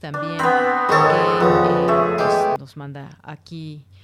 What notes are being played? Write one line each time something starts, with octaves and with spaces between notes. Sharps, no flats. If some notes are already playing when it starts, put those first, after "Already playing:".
D4
B3 C4 B5
G#2 D#3 G#3 A4 C#5
F2 C#3 B3
A3 G#4
G#3 G5 D6